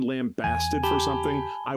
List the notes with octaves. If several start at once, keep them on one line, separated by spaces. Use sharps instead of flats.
E2 E3 G#5
G4 A5 B5 G7